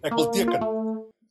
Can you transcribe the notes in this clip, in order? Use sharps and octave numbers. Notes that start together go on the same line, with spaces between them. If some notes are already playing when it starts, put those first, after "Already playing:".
A#3
F4
A3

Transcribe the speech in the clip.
Ek wil teken.